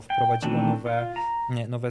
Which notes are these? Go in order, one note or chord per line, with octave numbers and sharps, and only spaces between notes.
G5
D#3 E3 A3 C4 D4
F4
A#5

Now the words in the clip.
wprowadziło nowe, nowe